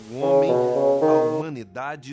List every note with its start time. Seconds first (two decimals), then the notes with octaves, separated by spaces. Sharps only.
0.22 C#3
0.48 B2
0.75 C#3
1.02 D#3